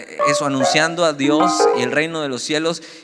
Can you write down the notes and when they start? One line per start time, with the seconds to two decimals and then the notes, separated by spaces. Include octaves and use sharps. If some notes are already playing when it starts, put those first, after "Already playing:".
0.19 D5 C#6 D6
0.60 C#5 D#5 F5 F#5
1.24 D#4
1.40 F5 G5 C6 D#6
1.59 G#4 A#4 C5 G5 G#5
1.73 B5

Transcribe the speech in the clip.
eso anunciando a Dios y el reino de los cielos,